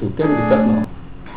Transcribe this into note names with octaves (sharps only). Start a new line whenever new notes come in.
A3 D4 G#4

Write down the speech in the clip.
sugih libatno.